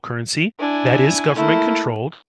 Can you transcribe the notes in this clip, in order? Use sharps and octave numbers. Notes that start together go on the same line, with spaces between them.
D4 E4 G#5
A3 A#3 E4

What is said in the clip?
currency, that is government controlled,